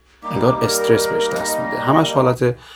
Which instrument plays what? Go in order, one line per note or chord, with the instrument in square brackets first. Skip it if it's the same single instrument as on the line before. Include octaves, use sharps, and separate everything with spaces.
[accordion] G3 A#3 D#4 [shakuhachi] D6
[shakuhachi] A#4
D#5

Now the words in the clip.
انگار استرس بهش دست میده. همش حالت